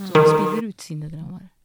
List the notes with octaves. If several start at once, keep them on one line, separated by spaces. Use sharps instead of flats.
D#3